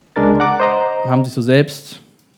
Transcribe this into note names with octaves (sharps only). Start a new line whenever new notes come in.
C#2 G#3 D4 A#4 A6
F#5 A#5 D6
C5 D#5 A#5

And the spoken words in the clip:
haben sich so selbst